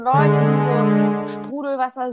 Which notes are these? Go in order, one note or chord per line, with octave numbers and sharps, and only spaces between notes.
D3 G#3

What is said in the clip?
Leute, die so Sprudelwasser,